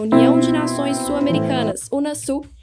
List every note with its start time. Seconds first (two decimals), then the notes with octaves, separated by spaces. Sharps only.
0.12 B2 C4 E4
1.29 A2 E3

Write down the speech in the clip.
União de Nações Sul-Americanas, UNASUL,